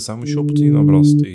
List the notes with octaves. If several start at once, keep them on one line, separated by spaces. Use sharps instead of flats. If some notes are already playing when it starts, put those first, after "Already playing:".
D3
D3